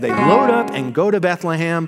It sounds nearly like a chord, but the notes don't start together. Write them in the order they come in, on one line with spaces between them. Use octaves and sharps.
F#4 C#4 G#3